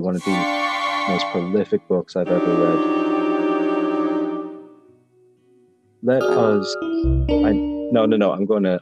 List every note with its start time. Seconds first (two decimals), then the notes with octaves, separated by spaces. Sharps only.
0.21 D4 F5 G5 C6 C#6 B6
2.24 F3 F#3 D4 D#4 G4
6.21 F#4 G#4 D5 D#6 F6
6.82 E4
7.04 C2
7.29 D4 A#4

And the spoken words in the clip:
one of the most prolific books i've ever read let I us i no no no i'm gonna